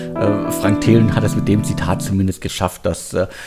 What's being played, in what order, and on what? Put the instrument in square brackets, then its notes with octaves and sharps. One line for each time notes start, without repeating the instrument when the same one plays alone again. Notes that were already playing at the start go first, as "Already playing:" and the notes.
Already playing: [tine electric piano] E3 B3 F#4 B4 D5
[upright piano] E4
D4
E4
D4
[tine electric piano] C#3 E3 G#3 B3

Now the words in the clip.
Äh, Frank Thelen hat es mit dem Zitat zumindest geschafft, dass äh,